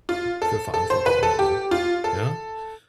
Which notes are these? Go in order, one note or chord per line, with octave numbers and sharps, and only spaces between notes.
F4
A4
A4
C5
B4
A4
G4
F4
A4